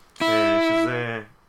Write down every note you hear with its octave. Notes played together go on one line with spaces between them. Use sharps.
E4